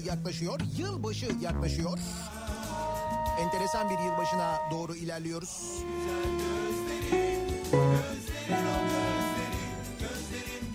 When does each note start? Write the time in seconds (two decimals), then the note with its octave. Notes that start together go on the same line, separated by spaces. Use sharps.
0.09 E3
0.60 G#1
1.30 A#3
1.49 C#2
1.79 F3
2.70 D#5 A#5
5.60 F4
7.12 F#4
7.73 C#3 B4
8.49 A2 F3 F#3 D#4 E4 F#4